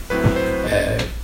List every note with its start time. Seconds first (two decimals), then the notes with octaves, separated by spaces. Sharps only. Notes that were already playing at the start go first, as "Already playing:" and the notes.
0.10 A2 F#3 C4 E4 B4
0.36 C5